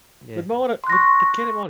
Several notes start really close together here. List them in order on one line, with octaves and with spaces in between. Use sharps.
C6 F#6 A#6 C#6